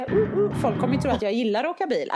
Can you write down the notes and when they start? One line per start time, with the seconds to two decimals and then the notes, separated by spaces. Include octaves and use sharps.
0.08 D#1 B1 F#2
0.25 C#2
0.51 D1 A#1 D#3 F3
0.71 C#3 F#3 G3
0.93 E2